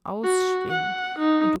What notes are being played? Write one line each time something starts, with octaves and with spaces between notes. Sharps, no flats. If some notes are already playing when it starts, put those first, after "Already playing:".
F#4
F#5
D#4